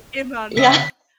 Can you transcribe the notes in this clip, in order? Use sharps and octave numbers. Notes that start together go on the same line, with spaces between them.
C#3 E5 B6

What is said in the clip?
immer Ja. noch.“